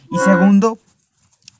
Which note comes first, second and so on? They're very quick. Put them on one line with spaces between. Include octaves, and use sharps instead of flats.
E4 C5 F#4 C#4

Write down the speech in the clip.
Y segundo,